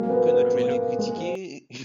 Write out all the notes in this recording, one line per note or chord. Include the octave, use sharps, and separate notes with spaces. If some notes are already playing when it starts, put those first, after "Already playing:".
Already playing: F#3 G#3 A#3
B3
B3
A#3
G#3
F3